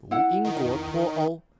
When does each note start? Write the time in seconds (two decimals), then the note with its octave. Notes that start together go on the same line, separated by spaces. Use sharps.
0.11 E4 F#5
0.44 D#3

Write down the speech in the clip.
英国脱欧，